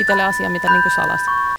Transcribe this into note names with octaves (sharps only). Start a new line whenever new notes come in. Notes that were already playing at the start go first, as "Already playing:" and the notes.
Already playing: A6
B5 F#6
B5 F#6 G6
C#6 G6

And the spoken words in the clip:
itselle asia, mitä niin kuin salas,